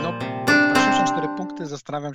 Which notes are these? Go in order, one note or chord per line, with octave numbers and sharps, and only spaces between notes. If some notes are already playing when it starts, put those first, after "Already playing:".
Already playing: A#2 F3 G3
C3
C3 D4
C3 C4